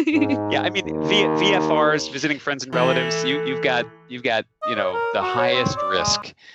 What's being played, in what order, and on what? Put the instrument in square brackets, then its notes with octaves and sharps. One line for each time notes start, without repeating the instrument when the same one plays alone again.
[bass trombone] G#2
D#2
[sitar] E3 A3
[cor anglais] D#5
C#5
A#4
F#4
C#5
C4
D5
G#3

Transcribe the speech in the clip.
yeah, I mean, v- VFRs, visiting friends and relatives. You you've got you've got you know the highest risk,